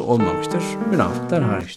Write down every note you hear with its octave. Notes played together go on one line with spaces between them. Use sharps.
D#3 A4
G3
A#3
B2
F#3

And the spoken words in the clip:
olmamıştır. Münafıklar hariç